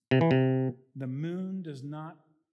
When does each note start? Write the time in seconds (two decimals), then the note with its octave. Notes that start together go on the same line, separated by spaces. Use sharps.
0.11 C3
0.21 E3
0.31 C3